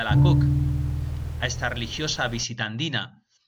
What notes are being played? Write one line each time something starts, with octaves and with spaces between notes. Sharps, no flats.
D#1 C#3 D4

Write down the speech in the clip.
Alacoque, a esta religiosa visitandina,